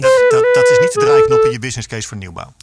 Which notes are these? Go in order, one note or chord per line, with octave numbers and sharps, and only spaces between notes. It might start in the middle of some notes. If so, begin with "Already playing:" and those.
C5
B4
A4
B4
G#4
A4
A4